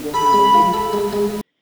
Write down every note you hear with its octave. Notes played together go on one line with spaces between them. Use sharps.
A4 B5
G#3
F4
A4
G#3
G#3